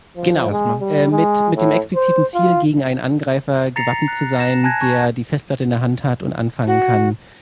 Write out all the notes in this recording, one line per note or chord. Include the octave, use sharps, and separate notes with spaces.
F3
G#3
G3
G#3
A2
C5
F4
A#5 A6 A#6 C7 C#7 F7
F#6
A#6 E7
G#5 A5 F#6 G#6 A#6
A5 C#6 G#6
F#4